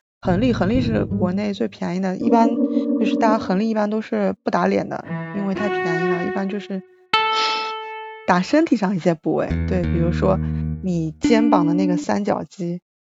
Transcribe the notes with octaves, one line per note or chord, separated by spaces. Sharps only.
A1 B2
B1 F#2 A2 D#3
G#2 G3 G#3
A#3 B3 C#4 D4
E3
F#4
A4
E2
D#2
D4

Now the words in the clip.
恒力，恒力是国内最便宜的，一般就是大家恒力一般都是不打脸的，因为太便宜了，一般就是打身体上一些部位，对，比如说你肩膀的那个三角肌